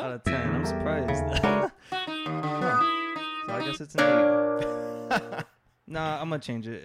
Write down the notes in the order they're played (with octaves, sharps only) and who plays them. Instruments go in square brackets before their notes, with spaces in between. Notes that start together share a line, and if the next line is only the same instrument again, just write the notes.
[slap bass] E2 [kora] E5
[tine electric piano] D3 E3
[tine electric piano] G3 [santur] A3 G4 A#4
[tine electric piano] D#2 D#4 [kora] C#3
[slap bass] G#3 [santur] D4 A#4 B4 [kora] F#4 C#5 [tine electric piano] D6
[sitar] F#4
D#4
D#2
D3
B3
E4
D#4
G3
D#4
[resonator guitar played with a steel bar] A#2 A#3 D4 A#4 C#5 D5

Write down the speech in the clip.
out of ten. I'm surprised. huh. So I guess it's an eight. nah, I'm gonna change it.